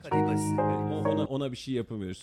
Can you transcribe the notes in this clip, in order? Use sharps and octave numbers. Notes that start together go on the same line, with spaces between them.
G#2 D#3 G#3 D#4 F#4 A#4
G#4 C5
D#3 G#3 D#4 A#4 C#5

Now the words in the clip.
garibası, E, Ona ona bir şey yapamıyoruz.